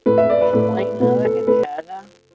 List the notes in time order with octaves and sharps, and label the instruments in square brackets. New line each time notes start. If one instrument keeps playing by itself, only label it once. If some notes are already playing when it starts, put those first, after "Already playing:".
[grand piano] A2 A3 B4
E5
D5
B4
A2 A3 B4
B2 A3 B4
A4
A3 B4